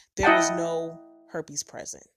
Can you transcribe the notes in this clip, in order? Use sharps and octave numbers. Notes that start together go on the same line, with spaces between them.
E4 D#5 F#5 G5 A5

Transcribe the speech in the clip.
there was no herpes present.